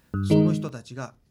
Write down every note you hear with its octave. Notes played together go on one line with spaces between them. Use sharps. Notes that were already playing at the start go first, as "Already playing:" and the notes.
G2
D#3 G#3 D#4